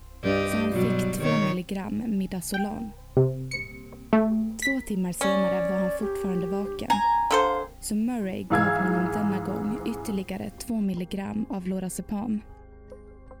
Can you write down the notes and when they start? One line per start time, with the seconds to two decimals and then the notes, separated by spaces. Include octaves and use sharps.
0.23 G2 G4 D#5
0.72 B2 F#3 G3
1.22 D#3 C#5
2.54 G5
3.17 C3
3.51 C#7
4.13 A3
4.62 B6
5.21 C#4 D5
6.01 G4
6.90 G#5 A#5
7.31 D3 A4 C5 F5
8.50 G#2 E3 F5 E6 G#6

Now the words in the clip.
Så han fick 2 milligram midazolam. Två timmar senare var han fortfarande vaken. Så Murray gav honom denna gång ytterligare 2 milligram av lorazepam.